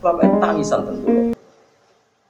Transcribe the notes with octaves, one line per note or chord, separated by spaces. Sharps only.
G3
G#3
A#3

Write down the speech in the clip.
Bapak tangisan loh.